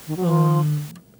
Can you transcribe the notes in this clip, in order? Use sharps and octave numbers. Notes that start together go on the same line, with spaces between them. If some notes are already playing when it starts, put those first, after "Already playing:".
D#3
F#3
F3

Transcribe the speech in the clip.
嗯